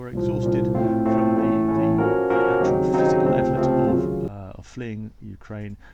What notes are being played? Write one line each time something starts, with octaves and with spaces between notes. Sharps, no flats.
C2 A#2 F3
C2 A#2 F3
A2 A3 C4 F4
A2 A3 C4 F4
A1 A2 A3 C#4
A1 A2 A3 C#4
F3 A#3 C#4 F#4 A#4
F3 A#3 C#4 F#4 A#4
D#2 C#3 F#3 C4 D#4
D#2 C#3 F#3 C4 D#4
C#2 C3 F3 A3 C4
C#2 C3 F3 A3 C4
D#2 C#3 F#3 A#3 F4